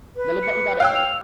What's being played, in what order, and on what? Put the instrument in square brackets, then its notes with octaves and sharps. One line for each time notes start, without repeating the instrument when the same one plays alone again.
[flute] B4
[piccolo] C#7
[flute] C#5 [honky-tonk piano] F5 G5 E6 [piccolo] F#6
[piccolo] F7